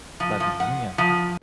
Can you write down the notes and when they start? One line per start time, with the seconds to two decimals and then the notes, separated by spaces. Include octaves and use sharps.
0.20 F3
0.40 F3
0.60 F#5
0.98 F3